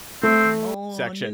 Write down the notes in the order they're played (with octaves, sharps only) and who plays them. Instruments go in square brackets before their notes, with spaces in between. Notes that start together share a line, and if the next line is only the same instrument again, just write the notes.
[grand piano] A3 [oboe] C4